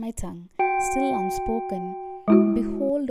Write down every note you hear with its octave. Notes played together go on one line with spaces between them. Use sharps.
F#4 G5 D7
G#3 E4 F#4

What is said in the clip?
my tongue, still unspoken, Behold,